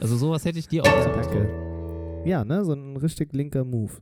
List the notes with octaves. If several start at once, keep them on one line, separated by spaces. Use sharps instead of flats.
E2 A4 C#5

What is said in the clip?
Also sowas hätte ich dir auch ja, zugetraut. danke. Ja, ne, so ein richtig linker Move.